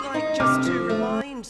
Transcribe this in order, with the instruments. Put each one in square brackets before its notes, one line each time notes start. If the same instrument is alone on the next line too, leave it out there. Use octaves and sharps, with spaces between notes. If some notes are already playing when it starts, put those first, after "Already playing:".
Already playing: [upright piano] C6 D#6
[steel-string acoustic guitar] D#4
[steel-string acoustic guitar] C3 [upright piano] D6 F6
[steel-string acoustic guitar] F3
A3